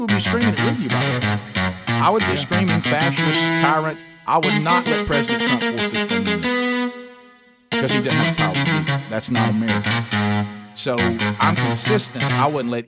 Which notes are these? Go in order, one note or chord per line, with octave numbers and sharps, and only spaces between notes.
G#2
F#2
G#2
A#2
B2
C#3
B2
G#2
F#2
A#2
F#2
G#2
G#2
B2
C#3
E3
D#3
E3
F#3
G#3
B3
A#3
G#3
A#3
A#3
A#3
B3
A#3
G#3
G#3
A#3
G#3
B3
A#3
G#3
D#3
E3
D#3
C#3
E3
D#3
C#3
A#2
G#2
G#2
A#2
G#2
F#2
G#2
G#2
B2
A#2
B2
C#3
B2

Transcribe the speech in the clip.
would be screaming it with you. By the way, I would be Yeah. screaming fascist, tyrant. I would not let President Trump force this thing on me because he doesn't have the power to do that. That's not America. So I'm consistent. I wouldn't let